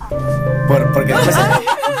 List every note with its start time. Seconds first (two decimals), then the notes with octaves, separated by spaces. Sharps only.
0.11 C3 D5
0.28 D#3 G#3 D5
0.45 C3 C5
0.64 D#3 G#3
0.80 C3 D5
0.98 D#3 G#3
1.14 C3 D#5
1.32 D#3 G#3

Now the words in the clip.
Por- porque después se,